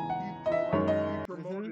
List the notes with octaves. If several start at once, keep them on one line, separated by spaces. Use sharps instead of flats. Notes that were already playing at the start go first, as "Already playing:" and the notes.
Already playing: E2 C#3 E3 G#3 G#5 A#5
F#5
D#5
E5
F#2 D#3 G#3 C#5
D#5